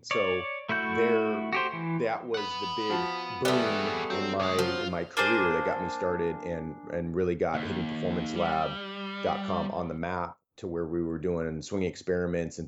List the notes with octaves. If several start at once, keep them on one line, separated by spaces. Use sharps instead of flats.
C#5 D5
A3 E4 F#4 G6
F#4 G4 C5
E3
F#5 B5
F3 F#4 A5
G3 A3 B3 G4 G#4 B4 E5
F#3 C4
C3 G#3 C#5
F3 F#3 F4
A#3 D4 G#4 C5
D#2
G3